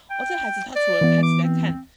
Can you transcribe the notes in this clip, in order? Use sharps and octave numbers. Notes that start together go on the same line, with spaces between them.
G5
D5
E3 B3
D6
C4